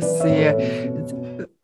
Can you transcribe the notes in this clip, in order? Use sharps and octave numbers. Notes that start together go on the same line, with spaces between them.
E3 B4 D5
C#5 E5
A2
A4 C#5
B2
B2
B2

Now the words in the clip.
C'est. Euh,